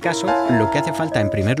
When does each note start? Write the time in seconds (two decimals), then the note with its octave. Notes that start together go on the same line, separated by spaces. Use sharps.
0.01 C#4 E4 F4 A#4
0.28 C#5 F5 G#5 A5 C6
0.45 C#4 A#4 E5 A#5
1.11 C#5 D#5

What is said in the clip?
caso, lo que hace falta en primer